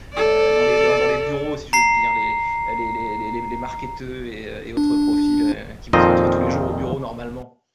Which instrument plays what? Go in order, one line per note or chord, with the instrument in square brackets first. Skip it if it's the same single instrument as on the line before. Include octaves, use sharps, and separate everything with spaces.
[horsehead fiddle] A4 D5
[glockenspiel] A#5 C7
[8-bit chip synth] D4
[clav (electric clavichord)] F2 A#2 D#3 F3 C4 D#5